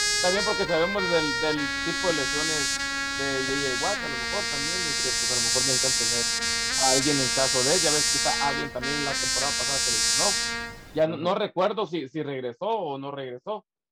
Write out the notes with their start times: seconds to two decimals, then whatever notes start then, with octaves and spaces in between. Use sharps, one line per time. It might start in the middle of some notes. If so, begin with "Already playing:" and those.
Already playing: G#4
0.37 A#4
0.67 C5
0.98 A#4
1.57 C#4
2.79 C#4
4.00 A#3
6.40 A#3
6.71 C4
7.01 A#3
8.83 A#3
9.12 C4
9.43 A#3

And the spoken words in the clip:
Bien porque sabemos del, del, tipo de lesiones de J.J. Watt, a lo mejor también, de que pues a lo mejor necesitan tener a alguien en caso de, ya ves que esa Aglen también la temporada pasada se lesionó. Ya no, no, recuerdo si, si regresó o no regresó